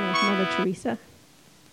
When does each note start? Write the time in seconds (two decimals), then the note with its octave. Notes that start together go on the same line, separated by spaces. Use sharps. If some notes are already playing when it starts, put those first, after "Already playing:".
Already playing: B3 E4
0.15 C#6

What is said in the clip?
know, Mother Teresa.